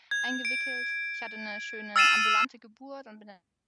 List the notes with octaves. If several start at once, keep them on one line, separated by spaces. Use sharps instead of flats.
G#6
D7
E6 F6 A6 C7 D#7 E7